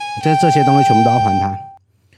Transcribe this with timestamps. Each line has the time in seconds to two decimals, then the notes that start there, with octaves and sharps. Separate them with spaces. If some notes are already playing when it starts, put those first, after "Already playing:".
Already playing: G#5
0.23 G5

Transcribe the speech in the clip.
这这些东西全部都要还他。